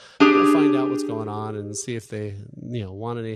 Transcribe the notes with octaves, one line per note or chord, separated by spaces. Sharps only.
D4 G4 G#4